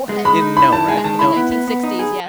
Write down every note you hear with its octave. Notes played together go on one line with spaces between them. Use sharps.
G#3
G#3 B5
D#4
E4 B5
D#3 A5
G#3 G#5
D#3 A5
E4 B5
B3
B3
B3
D#4
G#4